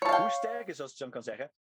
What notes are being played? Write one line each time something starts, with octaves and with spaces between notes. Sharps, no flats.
C#5 F5 G5 A5